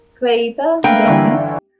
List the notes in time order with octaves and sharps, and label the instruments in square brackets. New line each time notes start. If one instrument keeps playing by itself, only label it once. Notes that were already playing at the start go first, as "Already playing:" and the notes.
[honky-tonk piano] A3 [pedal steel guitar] A#3 B4 [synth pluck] D4 E5 F5 [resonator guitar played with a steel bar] G5
[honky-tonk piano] G1 D3 E3 [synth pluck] E5